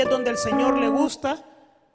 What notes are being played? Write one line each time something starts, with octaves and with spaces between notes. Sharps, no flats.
D5
C#4